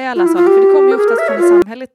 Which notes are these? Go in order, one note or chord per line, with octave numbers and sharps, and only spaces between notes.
F4
E4
F4
G4
A#4
G#4
A#4
E5
C#5
F4